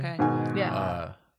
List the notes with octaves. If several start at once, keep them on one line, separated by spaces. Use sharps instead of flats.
G#2 B2 D#3 G#5